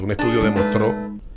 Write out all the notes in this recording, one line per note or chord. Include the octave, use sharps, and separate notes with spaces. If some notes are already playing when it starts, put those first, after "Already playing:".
D4 G#4
G#3 D#4
A#2 A3 B4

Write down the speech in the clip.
Un estudio demostró